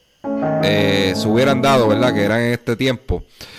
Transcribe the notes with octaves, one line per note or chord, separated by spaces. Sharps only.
A3 C#4
D#3 D#4
D#3 D#4
D#3 C#4
G#2
A3
A3
F#2
A3
A3 C#4
E3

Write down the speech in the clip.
eh, se hubieran dado, ¿verdad? Que eran en este tiempo.